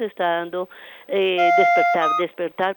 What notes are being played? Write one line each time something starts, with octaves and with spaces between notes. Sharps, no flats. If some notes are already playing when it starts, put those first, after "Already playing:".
F5
D#6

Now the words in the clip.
está dando eh, despertar, despertar